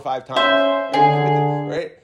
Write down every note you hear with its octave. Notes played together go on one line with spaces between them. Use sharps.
C#4 C5 E5
D3 G#4